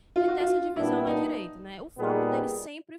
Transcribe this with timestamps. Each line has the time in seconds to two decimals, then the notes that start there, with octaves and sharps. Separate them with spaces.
0.16 F4
0.28 F#4
0.40 F4
0.76 A#2 G3 B3 D4 E4
1.07 D#4
1.98 A#2 G3 B3 D#4 G#4